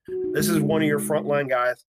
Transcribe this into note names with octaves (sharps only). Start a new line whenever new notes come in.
F#4
D#4
G#3
D#4
C3